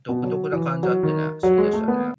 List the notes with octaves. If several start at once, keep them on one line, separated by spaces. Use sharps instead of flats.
B2
F#3
E3
F#3
D#3
F#3
G#3
A3
B3